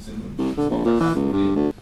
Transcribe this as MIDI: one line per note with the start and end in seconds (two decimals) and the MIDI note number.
0.38 0.50 36
0.57 0.66 50
0.70 0.84 34
0.85 0.97 46
1.01 1.11 52
1.15 1.28 37
1.33 1.53 43
1.56 1.69 38